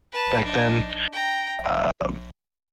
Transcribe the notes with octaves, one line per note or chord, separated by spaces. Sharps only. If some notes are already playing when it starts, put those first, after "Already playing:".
B4 A5
D4 D#4
G5 A#5